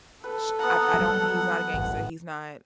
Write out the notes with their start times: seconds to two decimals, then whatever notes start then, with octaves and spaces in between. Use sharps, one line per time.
0.24 A4 B4
0.59 B3 F5 F#5 A#5
0.94 F#3 G3
1.73 G#1 A2